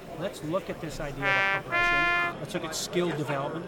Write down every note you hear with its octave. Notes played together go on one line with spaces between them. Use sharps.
G3
F4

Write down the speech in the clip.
Let's look at this idea of a progression. Let's look at skill development.